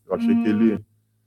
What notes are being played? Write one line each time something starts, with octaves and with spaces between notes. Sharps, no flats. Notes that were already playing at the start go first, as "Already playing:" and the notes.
A#3